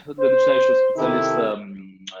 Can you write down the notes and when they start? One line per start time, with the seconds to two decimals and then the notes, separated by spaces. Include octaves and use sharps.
0.19 C5
0.96 C3 D#3 D#4 E4 G4 A4